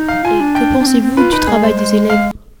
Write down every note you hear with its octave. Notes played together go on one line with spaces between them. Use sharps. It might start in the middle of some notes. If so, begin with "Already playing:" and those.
Already playing: D#4
F5
F4 G#5
D4
G5
D4
C4
C4
F4 B4
D#4 B4
G#3 G#4
C5
C5
F5